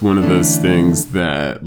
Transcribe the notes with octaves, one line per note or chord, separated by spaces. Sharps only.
D3 E3 A3 C#4 D4